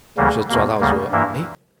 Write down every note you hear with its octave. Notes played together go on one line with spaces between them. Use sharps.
D2 C#3 E3 G3 A#3
E2 B2 A#3
D2 C#3 G3 A#3
G2 E3 A#3 E4